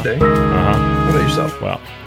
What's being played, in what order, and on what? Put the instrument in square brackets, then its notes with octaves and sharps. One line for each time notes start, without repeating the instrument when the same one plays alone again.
[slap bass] C#2 [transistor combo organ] D#3 [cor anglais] G#4 [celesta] A#4 E6 A#6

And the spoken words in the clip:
a good day. Uh huh. How about yourself? Well,